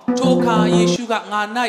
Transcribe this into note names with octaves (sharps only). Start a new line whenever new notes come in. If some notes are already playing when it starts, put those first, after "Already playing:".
B3
F3
B3
F3
F3 F4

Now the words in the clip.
ထိုအခါယေရှုကငါ၌